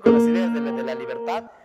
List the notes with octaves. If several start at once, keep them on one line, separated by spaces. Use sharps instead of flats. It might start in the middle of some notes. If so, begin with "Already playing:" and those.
A#3